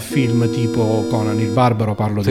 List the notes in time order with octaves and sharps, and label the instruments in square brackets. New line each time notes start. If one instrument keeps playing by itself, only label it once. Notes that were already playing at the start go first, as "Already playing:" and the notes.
[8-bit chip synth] B3 E4 A#4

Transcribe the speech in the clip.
film tipo Conan il Barbaro, parlo sì.